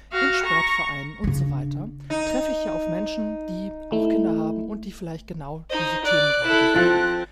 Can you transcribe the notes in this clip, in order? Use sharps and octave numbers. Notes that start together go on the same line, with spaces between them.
F#4 F5
A#5 C#6
C#3 D4
D#4
A3 E4
D#4 C5 D#5
D5 D6 F#6
E4 A4
F3 C4 A4